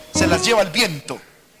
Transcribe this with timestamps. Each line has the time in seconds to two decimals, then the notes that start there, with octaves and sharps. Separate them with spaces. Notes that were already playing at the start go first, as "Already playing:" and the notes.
0.15 D#4
0.21 E4
0.26 D#4
0.32 F#4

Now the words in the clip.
se las lleva el viento